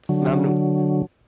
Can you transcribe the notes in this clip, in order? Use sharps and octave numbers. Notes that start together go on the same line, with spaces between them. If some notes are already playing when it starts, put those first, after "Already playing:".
D3 F#3